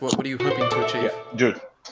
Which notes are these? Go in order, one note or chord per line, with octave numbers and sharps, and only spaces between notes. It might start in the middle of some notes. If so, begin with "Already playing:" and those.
F#4
C5
D5
A4
E5